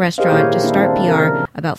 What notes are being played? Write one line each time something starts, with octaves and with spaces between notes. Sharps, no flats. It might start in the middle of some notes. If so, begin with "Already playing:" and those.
G4 G#4 A#4 C5 D#5 F5
A#2 D#3 A#3 E4 C#5 F5
A#3 D4 E4
C4 D4 E4 A#4
C#3 A#4
F3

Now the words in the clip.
restaurant, just start PR about